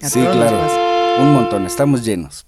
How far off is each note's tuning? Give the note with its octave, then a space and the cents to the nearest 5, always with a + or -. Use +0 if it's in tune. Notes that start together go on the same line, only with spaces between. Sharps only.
F4 +0 A4 +25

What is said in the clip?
A Sí, todos nos claro. pasa. Un montón, estamos llenos.